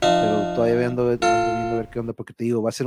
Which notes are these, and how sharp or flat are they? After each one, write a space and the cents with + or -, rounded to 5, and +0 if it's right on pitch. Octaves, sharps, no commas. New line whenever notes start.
F3 +0 D#4 -40 E5 -25
F4 +0 A4 +30